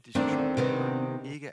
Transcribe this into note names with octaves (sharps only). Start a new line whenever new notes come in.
D2 D3 D#3 C4 D4 D5
C3 D#3 B3